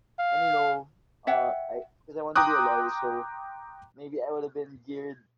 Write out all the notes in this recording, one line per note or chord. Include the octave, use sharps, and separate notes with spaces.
F5
C#5 E5 F#5 G5
G5 A#5 C6 D6 D#6 F#6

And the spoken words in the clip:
and you know, uh, I because I want to be a lawyer, so maybe I would have been geared.